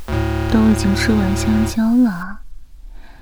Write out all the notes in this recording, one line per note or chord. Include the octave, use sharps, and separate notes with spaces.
D2 A2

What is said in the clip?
都已经吃完香蕉了，